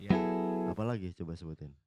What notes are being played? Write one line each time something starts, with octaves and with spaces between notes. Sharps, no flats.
F#3 B3 E4 G#4 A4